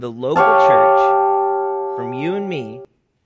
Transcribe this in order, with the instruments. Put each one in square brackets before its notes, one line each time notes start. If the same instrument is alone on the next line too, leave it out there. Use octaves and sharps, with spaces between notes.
[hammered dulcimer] G4 C#5 F5 A5